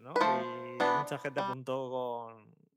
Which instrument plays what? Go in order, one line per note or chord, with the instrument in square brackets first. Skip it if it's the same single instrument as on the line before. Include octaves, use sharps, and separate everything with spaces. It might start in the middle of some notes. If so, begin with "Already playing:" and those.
[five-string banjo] B4
F3 A3 C5
E3 B3 D4
G3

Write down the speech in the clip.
¿no? Y mucha gente apuntó con